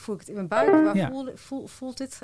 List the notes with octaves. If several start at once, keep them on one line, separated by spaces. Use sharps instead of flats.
E5
A4
G4
D#4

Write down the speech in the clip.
Voel ik het in mijn buik? Waar Ja. voel, voel, voelt dit?